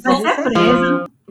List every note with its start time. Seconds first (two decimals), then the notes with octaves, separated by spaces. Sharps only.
0.55 F3